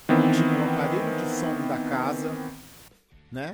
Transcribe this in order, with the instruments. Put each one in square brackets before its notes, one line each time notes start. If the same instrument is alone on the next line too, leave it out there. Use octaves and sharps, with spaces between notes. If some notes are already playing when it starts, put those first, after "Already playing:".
[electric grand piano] D#3 E3 B3 C4